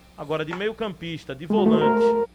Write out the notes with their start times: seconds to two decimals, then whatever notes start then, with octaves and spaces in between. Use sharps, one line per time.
1.50 G#3
1.58 F#4
1.66 A3
1.74 C5
1.81 A#4